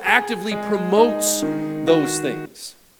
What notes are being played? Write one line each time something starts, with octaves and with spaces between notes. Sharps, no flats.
G#4
G#3
D#4
D#3
F#4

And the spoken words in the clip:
actively promotes those things.